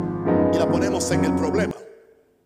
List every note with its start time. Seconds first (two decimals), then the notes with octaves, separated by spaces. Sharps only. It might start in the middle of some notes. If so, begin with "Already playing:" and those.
Already playing: G#1 G#2 F3
0.25 F#2 F3 G#3 B3 D#4
0.68 F2 F3 B3 D#4
1.10 F#1 F2 C#3 F#3
1.54 F3 G#3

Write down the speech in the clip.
y la ponemos en el problema.